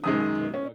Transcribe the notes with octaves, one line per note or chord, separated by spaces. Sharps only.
F#2 D#3 G#3 D#6
D#6
C#4